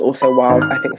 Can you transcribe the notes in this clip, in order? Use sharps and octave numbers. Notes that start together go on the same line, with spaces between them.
B5
G#1
F6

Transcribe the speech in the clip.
also wild. I think